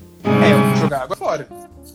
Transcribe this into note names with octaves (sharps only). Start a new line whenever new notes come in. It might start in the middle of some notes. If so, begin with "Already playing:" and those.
G#2 C3 G3 G#3 C#4 G#4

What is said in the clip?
é um jogar água fora.